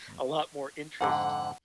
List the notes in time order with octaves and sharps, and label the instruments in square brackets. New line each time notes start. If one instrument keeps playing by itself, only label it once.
[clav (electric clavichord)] F2 G#2 D3 [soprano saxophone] F#5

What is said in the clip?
a lot more interest